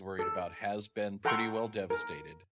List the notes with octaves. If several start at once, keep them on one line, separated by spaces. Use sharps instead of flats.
A4
A4 F#5 G5 A#5 C6 C#6
A#4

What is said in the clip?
worried about has been pretty well devastated.